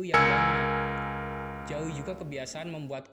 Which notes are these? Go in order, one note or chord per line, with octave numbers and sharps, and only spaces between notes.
C#2 A#4 G#5 E6 G#6 C#7